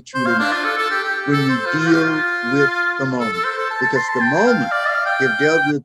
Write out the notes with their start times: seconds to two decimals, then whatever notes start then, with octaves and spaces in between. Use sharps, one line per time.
0.14 C5
0.26 F5
0.39 D4
0.52 F4
0.65 A4
0.78 A4
0.91 G4
1.03 G4
1.32 A4
1.49 C5
1.66 F4
1.79 F4
1.87 G4
1.92 F4
2.04 F4
3.19 A4
3.32 A4
3.44 C5
3.58 A4
3.71 A5
3.82 A5
3.96 C6
4.09 A5
4.21 G5
4.46 F5
4.72 D5
4.89 F5
5.06 G5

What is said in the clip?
truly matters when we deal with the moment. Because the moment, if dealt with